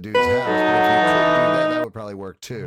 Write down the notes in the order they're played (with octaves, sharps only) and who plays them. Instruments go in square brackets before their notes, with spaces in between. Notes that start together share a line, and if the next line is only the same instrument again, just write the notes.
[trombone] B2 [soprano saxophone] B4
[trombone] F#3 [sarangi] D#4 [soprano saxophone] A4
[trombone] E3